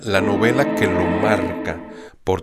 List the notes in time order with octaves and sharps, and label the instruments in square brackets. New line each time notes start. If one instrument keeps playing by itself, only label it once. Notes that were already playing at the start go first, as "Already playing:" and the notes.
[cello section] E2 A3 C4 D#4 E4 A4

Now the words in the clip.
la novela que lo marca por